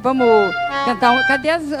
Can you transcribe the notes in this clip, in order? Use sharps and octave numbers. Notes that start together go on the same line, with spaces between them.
F5
C#4
G5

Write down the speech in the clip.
Vamos cantar. Um... Cadê as,